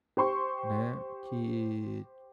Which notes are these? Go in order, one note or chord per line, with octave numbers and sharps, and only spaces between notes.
G4 C5 C6 C#6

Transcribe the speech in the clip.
né, que